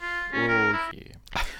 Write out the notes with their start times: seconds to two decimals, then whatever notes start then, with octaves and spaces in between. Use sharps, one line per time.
0.01 F4
0.33 C#4
0.48 A#4
0.73 E4